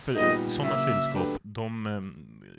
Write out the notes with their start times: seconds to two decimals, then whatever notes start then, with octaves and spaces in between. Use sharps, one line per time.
0.16 A#2 G3 B3 D#4 D#5
0.64 C#3 F#3 A#3 E5
1.12 F#3 A3 D4 G4 B4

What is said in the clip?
För sådana kylskåp, de eh,